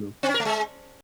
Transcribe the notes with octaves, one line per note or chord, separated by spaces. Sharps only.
C4
C#4
A#4
A3
G#3